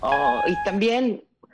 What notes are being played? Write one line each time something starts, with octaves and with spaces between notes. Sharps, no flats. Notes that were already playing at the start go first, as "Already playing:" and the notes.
G#5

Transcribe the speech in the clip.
Oh, y también,